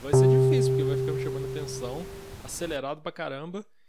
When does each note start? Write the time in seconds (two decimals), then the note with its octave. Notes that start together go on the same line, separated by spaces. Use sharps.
0.13 C3 G4